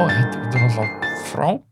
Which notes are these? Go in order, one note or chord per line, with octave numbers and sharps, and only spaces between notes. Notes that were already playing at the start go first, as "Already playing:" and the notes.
Already playing: G2 G3 G6
A6
C7
C7
A6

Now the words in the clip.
þetta, þetta er alltaf frá,